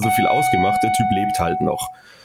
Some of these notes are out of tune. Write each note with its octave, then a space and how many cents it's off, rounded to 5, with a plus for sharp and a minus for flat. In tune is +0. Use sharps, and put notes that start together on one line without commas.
F#5 +10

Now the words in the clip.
so viel ausgemacht, der Typ lebt halt noch.